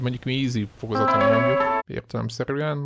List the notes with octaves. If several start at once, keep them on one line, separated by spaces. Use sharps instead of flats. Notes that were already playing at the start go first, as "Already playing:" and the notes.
C4
E4
C#5
C#5
A4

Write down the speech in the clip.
mondjuk mi easy fokozaton nyomjuk, értelemszerűen,